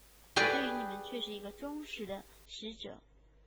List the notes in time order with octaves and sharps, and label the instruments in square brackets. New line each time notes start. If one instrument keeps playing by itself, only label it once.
[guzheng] G4 G#4 B4 D5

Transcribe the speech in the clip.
我对于你们却是一个忠实的使者，